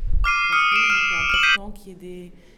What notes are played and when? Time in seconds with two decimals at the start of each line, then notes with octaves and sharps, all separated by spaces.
0.24 D6 F6 C7 D#7
0.52 D#6 F6 C#7
0.72 D7 E7
0.90 F6
1.30 F6 E7 F#7
1.43 G6 B6 C7 D#7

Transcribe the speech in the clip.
Parce qu'il était important qu'il y ait des,